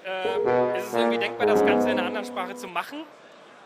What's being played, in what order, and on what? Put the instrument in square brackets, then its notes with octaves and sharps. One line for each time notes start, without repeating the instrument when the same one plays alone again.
[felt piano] A#4
G#4
[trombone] B2 [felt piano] F#4
[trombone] A#2
[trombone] G#2 [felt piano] G#4
[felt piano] C#4
B3